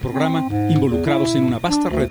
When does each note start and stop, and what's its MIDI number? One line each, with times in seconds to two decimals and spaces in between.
0.11 0.46 60
0.49 0.83 44
0.90 1.03 40
1.06 1.55 64
1.67 1.85 62
1.91 2.04 38